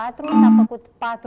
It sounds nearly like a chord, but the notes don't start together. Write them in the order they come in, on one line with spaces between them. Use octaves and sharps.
C#4 D#4 A3